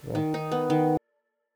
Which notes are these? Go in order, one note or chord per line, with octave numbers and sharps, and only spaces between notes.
D#3
D#4
B3
D#3